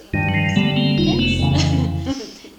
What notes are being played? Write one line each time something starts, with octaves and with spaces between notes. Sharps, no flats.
G2 D#3
F#3
D#3 F3
D3 G3 A3 B3
A#3 C4
F1 D#4 F4
A3 B3
F2 C#3 E3